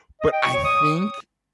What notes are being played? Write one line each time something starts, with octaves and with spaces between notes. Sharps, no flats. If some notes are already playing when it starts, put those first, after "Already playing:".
D#5
G5
C#6
C#5
D#6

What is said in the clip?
But I think